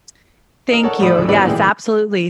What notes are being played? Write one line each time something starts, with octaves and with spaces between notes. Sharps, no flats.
A#4 D#5
A4 C#5 F#5
A2 G3 A3 D4 B5 D#6
D2 G#2 E6
B3 C4 E4 G4 D5 B5
A#2 E3 G#3 E4 G5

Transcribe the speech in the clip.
Thank you. Yes, absolutely.